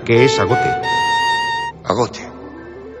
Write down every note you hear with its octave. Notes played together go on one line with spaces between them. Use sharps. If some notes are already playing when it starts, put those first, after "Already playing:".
A4
F#5
A#5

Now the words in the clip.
¿Qué es agote? Agote.